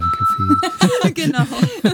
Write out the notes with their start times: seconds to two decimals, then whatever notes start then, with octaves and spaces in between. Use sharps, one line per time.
0.01 E6
0.87 B4